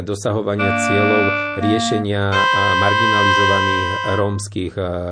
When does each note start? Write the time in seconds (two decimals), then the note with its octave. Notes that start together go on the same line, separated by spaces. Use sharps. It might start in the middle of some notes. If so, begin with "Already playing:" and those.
0.59 A#3 D4
1.59 A#3
2.32 C5 B5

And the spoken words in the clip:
dosahovania cieľov riešenia e, marginalizovaných rómskych e,